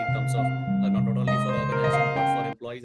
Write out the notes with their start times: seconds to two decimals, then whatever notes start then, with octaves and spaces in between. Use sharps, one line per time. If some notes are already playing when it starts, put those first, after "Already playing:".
Already playing: F5
0.08 C3
0.37 C4 F5
0.67 G3
0.97 C3
1.27 G#3 D#5
1.49 C5
1.57 C#3
1.72 A#4
1.84 C#3 D#5
1.93 F5
2.15 C#4 G5